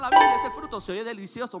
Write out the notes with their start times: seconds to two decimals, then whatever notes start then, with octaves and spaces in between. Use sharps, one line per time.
0.12 G4
0.16 B5
0.21 A4